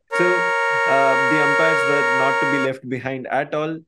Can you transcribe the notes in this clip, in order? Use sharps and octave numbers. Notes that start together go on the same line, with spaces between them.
A#4 C#5 A#5